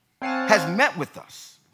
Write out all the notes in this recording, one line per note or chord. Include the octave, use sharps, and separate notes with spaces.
C4 C#5 F5 F#5 G#5 A5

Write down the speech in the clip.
has met with us.